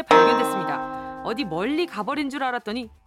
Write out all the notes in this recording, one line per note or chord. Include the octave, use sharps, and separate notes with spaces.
D#3 C4